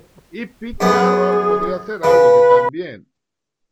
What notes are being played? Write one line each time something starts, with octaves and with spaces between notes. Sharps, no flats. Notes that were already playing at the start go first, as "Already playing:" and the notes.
F#2 B3 G#4
C#3 B4